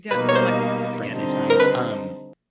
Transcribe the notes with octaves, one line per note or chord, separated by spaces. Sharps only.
B2 G3 A#3 D#4 B4
C#5
C5
D3 G3 C4 D#4
A#4
B4